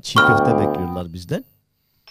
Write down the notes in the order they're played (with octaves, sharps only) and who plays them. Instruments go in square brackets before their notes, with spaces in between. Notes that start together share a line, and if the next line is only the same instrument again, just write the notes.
[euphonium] D2 [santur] B3 A#4 G5 [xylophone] C#6 F6